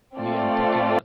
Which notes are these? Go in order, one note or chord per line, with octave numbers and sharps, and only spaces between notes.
A3 C4 F4 A4 D5